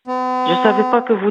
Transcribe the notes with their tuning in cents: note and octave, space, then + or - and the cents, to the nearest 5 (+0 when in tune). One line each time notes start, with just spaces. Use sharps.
B3 +45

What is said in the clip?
Je savais pas que vous